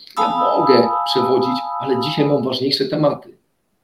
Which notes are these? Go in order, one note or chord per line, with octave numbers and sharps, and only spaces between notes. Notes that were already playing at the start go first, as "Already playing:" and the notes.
F5 G#5 A5 B5 D#6 E6